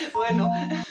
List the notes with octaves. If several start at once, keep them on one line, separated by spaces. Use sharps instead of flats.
A#5
F3 A#3
F5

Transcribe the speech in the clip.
Bueno.